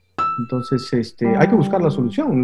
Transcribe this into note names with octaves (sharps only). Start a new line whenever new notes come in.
E6
G3